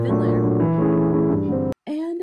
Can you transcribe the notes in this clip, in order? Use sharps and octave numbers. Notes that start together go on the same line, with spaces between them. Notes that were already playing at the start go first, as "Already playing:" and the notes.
Already playing: A#2
F#3 A3 D4
A#2
F#3 A3 D4
E3
A3 C#4 E4 G#4
E3
A3 C#4 E4 G#4
G2
D3 G3 C4